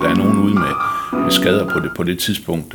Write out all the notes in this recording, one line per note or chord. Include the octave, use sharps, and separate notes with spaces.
C#3 F#3 A#3 C#6
D6
D#6
D6
C#3 F#3 B3 E4 D#6
F6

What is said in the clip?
Der er nogen ude med, med skader på det, på det tidspunkt.